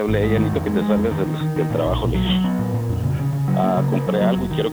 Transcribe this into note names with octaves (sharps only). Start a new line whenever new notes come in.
G#1
G#2
D#3
F2
G#3
G#3
F2
D#3
D#3
D#3
D#3
A#2
B1
B1
F#3
F#3
B3
A#2
A#2
F2
C#3
C#3
C#3
F#3
A#3
C#3
A#3
F#3
F#3
F1
D#3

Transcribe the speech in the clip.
hablé a ella, necesito que te salgas del, del trabajo, le dije, ah, compré algo y quiero